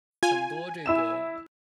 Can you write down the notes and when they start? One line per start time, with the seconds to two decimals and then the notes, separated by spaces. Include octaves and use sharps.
0.23 F4 G#5
0.86 E4 E6 E7